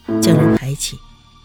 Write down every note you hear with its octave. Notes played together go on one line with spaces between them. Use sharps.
A2
A2
B2
A2